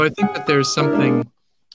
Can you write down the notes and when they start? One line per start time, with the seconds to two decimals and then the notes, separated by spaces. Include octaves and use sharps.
0.18 G#4 F#5
0.47 D#6
0.79 D4 E4 A#4
0.93 G#3 A#3 D4